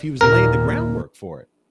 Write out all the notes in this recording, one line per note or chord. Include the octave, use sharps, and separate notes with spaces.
D#2 A#2 A#4